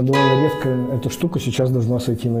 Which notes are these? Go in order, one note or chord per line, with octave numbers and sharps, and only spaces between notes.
G#4 B4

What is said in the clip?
довольно резко, эта штука сейчас должна сойти на